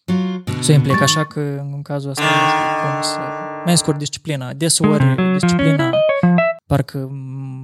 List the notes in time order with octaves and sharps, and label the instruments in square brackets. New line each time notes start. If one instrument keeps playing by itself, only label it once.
[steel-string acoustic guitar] F#3 F4
B2 D3 B3
[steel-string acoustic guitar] A2 G3 G#3 [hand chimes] C#6 A6
[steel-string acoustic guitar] D#3
[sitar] D3 D#3
[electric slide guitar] G#3
C3
F#3
F3
C#4
E4
D#5
C#5
F3
E5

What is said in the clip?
să o implic. Așa că în cazul ăsta nu știu cum să... Mai scurt, disciplina. Deseori disciplina parcă m-